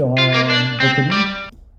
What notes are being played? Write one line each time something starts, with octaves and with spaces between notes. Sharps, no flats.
F4
A#3
D4
C4
G3